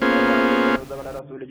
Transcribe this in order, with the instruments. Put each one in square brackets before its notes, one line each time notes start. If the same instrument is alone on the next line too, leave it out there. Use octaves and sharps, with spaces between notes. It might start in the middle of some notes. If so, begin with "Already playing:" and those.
[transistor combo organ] A#3 B3 C#4 F4 G#4 C5